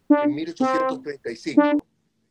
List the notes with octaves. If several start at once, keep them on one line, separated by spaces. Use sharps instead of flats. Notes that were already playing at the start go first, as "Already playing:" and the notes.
D4
C4
D4